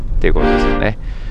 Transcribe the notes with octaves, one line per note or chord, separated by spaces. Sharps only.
F3 A#3 D4 G4